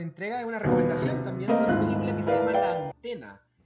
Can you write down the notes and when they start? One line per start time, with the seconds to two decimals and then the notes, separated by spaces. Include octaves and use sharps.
0.63 D#1 D#2 B2 B3
1.02 C3
1.48 A3 A#3 C4 A#4 D#5 F5
1.67 D#1 G#2 E4 F4 F#6
2.26 E4 A#4 B4 D5 F5
2.53 B4 D5 F5 G5